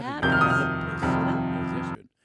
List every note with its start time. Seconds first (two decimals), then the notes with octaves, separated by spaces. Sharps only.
0.22 F2 C3 D#3 G3 G6
0.32 F6
0.41 D#6
0.50 F6
1.02 F2 C3 D#3 G3